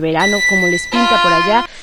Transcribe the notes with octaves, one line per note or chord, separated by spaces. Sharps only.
B6
F4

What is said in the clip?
verano, como les pinta por allá.